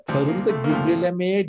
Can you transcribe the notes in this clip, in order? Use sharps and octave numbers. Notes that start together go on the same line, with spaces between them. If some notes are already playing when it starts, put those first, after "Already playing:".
D2 C3 F3 C4
A#3
A3
A#3
D2 C3 F3 A3